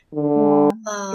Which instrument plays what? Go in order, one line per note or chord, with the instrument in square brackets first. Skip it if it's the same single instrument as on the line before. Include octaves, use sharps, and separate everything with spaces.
[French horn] D3